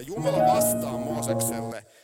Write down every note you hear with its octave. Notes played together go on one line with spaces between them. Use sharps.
D#3
C#5
A#1 D#5 F#5
E5
A#1 D#5
A#1
A#2
A#2
A#2 C#5
A#2